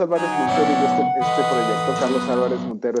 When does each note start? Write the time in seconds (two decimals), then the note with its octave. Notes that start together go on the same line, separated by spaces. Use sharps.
0.15 F#3 D#4 G#5
0.31 F#5
0.47 C#3 F#3 B3 C#4 D4 E4
1.22 E3 A4 B4 D#5 D#6
1.97 F#3 A#3 B3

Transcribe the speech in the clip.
Álvarez Montero y yo este, este proyecto, Carlos Álvarez Montero